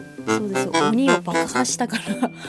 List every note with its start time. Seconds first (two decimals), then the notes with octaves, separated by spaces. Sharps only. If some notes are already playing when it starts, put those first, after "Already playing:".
0.28 A2
0.54 C3
0.74 E3
0.80 D3
1.07 F3
1.34 E3
1.55 B2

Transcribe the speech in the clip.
そうですよ。鬼を爆破したから